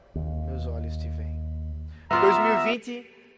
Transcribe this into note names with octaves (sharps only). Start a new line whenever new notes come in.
D#2
B3 F4 D5 E5 A#5